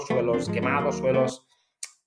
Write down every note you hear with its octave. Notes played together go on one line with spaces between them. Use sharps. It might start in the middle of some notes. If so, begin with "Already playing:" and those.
E2 C3 F3 A3 B3
C4 D4
G#2 F3 G#3
B3 C#4
D#2 D#3 F#3 A#3
A3 B3